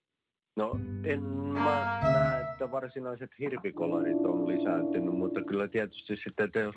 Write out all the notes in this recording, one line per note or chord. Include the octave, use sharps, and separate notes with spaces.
G2 B3
A#3
D2 C3 E5
A#2 E3 C#4 D4 E4 F4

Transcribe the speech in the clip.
No en mä näe, että varsinaiset hirvikolarit on lisääntynyt, mutta kyllä tietysti sitten, että jos